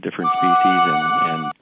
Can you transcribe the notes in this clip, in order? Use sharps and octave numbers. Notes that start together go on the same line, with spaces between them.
F#5 D6